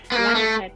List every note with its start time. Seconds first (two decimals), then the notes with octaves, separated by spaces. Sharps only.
0.12 B3
0.16 A#3
0.35 A3